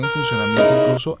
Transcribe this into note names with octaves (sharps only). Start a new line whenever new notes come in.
A#4
C#3 D#4 E4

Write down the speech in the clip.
en funcionamiento incluso